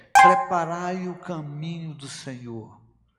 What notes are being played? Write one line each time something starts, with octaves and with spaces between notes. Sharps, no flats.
G5 G#5 C6